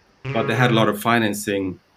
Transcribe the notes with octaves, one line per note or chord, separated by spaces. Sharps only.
C3
C#3
C3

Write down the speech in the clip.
but they had a lot of financing